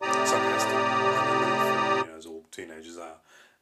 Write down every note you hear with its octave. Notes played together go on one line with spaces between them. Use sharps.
A2 C3 G4 D5 A#5 D#6